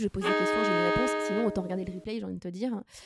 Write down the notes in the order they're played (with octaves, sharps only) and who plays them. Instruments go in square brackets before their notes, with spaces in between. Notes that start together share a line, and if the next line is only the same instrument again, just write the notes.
[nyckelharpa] D#4 G#4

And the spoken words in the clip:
Je pose des questions, j'ai une réponse. Sinon, autant regarder le replay, j'ai envie de te dire.